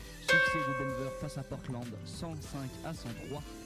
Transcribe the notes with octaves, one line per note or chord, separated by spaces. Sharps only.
C5 C#5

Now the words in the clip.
Succès de Denver face à Portland 105 à 103.